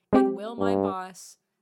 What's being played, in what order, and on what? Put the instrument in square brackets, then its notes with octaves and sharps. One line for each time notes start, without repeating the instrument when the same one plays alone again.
[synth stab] G#3 C4 G4
[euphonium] G2